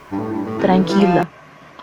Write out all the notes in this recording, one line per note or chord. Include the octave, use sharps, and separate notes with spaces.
G2
A2
G2
A2
C3
D3
E3
G3
F3